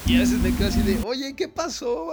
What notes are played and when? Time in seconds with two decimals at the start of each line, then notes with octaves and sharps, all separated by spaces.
0.06 B3
0.41 B3
0.59 A#3
0.76 G#3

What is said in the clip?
Y a veces me quedo así de, oye, ¿qué pasó?